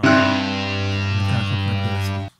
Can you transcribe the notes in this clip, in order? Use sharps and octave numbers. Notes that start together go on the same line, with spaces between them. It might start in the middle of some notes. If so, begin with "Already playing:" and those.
G2 C3 F#6